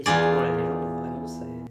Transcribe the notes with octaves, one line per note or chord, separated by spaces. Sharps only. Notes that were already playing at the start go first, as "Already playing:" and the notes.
E2 F4 G#4 D5